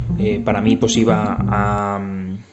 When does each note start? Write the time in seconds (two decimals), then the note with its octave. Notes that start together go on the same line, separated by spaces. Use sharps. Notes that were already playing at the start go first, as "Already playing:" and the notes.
Already playing: C2 A#2
0.09 F3
0.19 G3
0.31 A#3
0.51 A#3
0.67 C4
0.81 A#3
0.95 A#3
1.09 F3
1.24 A#3
1.38 C2 A#2 G3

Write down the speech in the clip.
eh, para mí pues iba a mm,